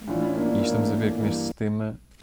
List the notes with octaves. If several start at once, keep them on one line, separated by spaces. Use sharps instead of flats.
A2 E3 D4 F4
C#4 E4
A#3 D4
A#3 D4
A2 E3 A#3
A3
A#3
A3
G2 E3 A#3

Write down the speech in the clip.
Uhum. E estamos a ver que neste sistema